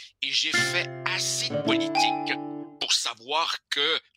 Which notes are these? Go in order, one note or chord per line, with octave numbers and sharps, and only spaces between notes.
C3 F4 F6 A6 C7
D3 D#3 D5
D3 E4
G5 G#5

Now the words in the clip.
Et j'ai fait assez de politique pour savoir que